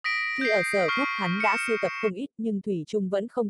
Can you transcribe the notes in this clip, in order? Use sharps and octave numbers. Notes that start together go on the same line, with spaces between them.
D#6 A#6 B6 D7
G6 C7
C#6 F6 C7
C#7 E7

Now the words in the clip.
Khi ở sở quốc hắn đã siêu tập không ít nhưng Thủy Trung vẫn không